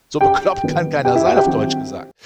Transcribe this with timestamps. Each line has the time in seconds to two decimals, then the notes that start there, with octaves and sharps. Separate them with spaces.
0.21 G4 G5
0.63 D#3 G3 B3
1.05 G4 G5
1.15 E4 E5
1.26 F#4 F#5
1.36 G4 G5
1.47 D#3 G3 C4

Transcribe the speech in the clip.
So bekloppt kann keiner sein, auf Deutsch gesagt.